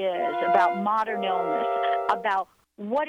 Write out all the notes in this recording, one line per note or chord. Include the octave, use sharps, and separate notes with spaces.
F4 B4 F5
G4 A#4 B4 C#5 E5 F5